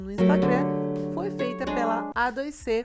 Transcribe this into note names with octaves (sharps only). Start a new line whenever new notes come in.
F#3 A3 G4 A#4
D3
C#5
G#3 D4